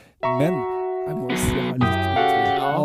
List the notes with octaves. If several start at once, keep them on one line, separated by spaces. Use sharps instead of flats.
F#4 E5 A#5 C#6
F#3 B3
F#2 E4 G4 G5 D#6
C#3 F#4 A4 F5 F#5